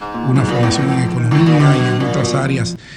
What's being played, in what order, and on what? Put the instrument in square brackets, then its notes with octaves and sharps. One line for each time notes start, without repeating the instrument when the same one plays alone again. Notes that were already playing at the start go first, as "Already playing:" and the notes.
Already playing: [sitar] G#2
[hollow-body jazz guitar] A#2
[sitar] G#2 [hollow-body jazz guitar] F#3
[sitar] A#2
[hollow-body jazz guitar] B3
[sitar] G#2
[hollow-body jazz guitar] F3
F3
D#3
[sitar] G#2
[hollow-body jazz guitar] D#3
[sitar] A#2
[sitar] B2 [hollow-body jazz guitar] D3
[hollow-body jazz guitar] F#3
[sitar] A#2 [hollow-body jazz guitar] F#3
[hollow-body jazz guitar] B2
F3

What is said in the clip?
una formación en economía y en otras áreas